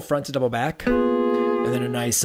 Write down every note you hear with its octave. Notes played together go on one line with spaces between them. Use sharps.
A#3 B3 F4 G#4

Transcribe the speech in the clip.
front to double back and then a nice